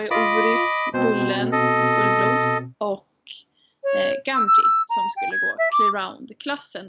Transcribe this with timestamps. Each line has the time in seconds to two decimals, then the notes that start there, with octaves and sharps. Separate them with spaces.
0.11 F4 D#5 F5 B5 D6
0.94 B2 C4 C5
1.52 A4 D#5
3.83 C#5
4.34 E6
4.46 E6
4.62 E6
4.89 A#5
5.16 G5
5.31 G#6
5.58 E5
5.71 D6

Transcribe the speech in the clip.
ju Orys, Bullen, mitt fullblod och eh, Gamgee som skulle gå clear round-klassen